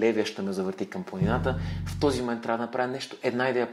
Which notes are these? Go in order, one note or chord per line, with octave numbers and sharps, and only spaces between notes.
F#1 E3